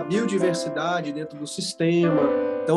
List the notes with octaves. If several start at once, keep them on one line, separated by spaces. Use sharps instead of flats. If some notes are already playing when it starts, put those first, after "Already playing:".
Already playing: D4 F4
D4 F4
C4 E4
D4
C4
B3 D4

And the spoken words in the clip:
biodiversidade dentro do sistema. Então,